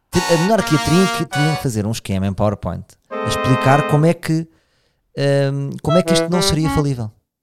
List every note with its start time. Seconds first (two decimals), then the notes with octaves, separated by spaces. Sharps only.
0.14 C#4 B4 F#5 A5 A#5
0.58 A#3
1.32 G3 B4 C#5 F#5
3.12 G#3 A3 C4 A4 C5 D#5
5.89 E5
6.04 E3
6.30 G3
6.61 C#4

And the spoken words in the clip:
A monarquia teria que, teriam que fazer um esquema em PowerPoint a explicar como é que hum, como é que isto não seria falível?